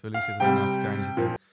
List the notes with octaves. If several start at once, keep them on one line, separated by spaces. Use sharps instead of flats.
F5
C3 G3 C4 G5
A#2 F3 A#3